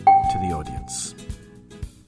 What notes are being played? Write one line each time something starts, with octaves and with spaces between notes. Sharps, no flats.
G5